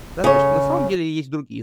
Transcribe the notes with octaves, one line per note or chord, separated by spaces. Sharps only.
C#3 C#5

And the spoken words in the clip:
Да? То есть на самом деле есть другие.